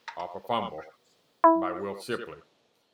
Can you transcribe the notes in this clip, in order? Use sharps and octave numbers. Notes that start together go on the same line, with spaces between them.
E4